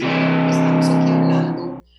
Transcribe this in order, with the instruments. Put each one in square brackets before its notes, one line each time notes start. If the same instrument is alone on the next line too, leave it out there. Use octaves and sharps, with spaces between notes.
[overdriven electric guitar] C3 E3